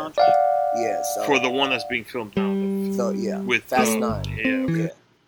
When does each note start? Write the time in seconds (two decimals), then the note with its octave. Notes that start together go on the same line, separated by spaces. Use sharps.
0.18 D5 F5 F#5
2.37 G3
3.78 A3
4.09 G1
4.45 C4
4.68 E3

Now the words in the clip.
soundtrack. yeah. So For the one that's being filmed now, the, the yeah with Fast uh, Nine. Yeah, okay. Yeah.